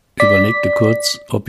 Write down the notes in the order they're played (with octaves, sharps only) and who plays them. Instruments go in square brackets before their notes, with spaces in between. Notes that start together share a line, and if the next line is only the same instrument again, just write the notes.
[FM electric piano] D5 B6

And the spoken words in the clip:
überlegte kurz, ob